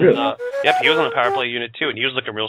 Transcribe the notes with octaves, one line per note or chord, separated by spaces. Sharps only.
C#4
B4
C#5
F#5
A#4
G4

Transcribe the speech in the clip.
Really? the yep he was on the power play unit too, and he was looking real